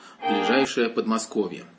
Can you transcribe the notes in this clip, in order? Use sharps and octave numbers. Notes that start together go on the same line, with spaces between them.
A#3 D4 G#4 G5